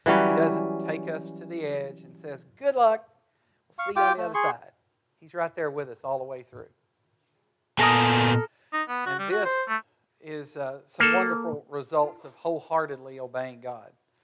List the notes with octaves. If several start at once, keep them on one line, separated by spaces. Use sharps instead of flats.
E3 F#3 G3 C#4
F5 C#6
F4 G4 G5 D6
A3
G#4 C6 C#6
A#2 B3 A4 A#4 G#5 D#6
D#4
B3
F#4
G3
F#4
C5
A3
A#3 A4